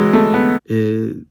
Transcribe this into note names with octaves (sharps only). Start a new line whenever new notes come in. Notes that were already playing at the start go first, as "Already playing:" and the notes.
Already playing: E3 F#3 G#3
A3
B3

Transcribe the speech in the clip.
E,